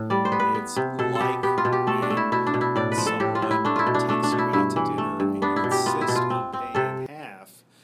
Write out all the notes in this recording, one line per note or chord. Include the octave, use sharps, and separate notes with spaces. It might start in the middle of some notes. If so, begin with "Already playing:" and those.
Already playing: A2
G3 D5
C5
B3
B4
B3
C3
B2 A4
A4
B3 G4
B3 G4
F4
B2
G4
A3 A4
D4
A3
E4
B2 E4
D4
B2
E4
A2 D5
B4
F3
A4
A2 G4
F4
A2
E4
A3 D4
E4 F4
B2
D4
A3 D4
D4
B2
E4
G2 E4
E3
A3
G2
B3 D4
E4
B2
G4
B3 F4
E4
B2
F4
C4
C4
C3 A4